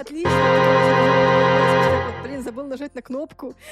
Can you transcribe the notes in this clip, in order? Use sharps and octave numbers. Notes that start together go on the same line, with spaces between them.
F2 C3 G#4 A#4 C5 B5